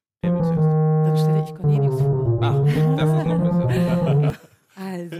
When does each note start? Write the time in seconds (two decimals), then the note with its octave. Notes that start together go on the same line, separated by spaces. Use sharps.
0.23 F3
0.40 E3
0.57 D#3
1.64 D3
1.75 C#3
1.87 C3
2.00 C#3
2.13 C3
2.25 A#2
2.38 A#2
2.50 C#3
2.62 D3
2.76 D#3
3.00 D#3
3.26 E3
3.39 F3
3.51 F3
3.64 B2
3.76 F3
3.89 F3
4.01 E3
4.08 C#3
4.14 D3